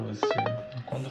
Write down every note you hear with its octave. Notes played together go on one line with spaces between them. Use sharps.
G#4
E5
G5
D#5